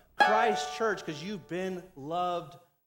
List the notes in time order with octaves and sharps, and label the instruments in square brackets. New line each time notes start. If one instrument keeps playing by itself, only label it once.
[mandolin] A4 D5 F#5 [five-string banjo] G#5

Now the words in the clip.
Christ Church because you've been loved